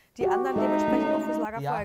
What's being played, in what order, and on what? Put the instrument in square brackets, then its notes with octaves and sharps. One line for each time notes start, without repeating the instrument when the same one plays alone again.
[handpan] F#4 G4
[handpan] G#3 A4 E5 [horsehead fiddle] D#4
[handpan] A3 C#4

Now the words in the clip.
die anderen dementsprechend auch fürs Lagerfeuer Ja.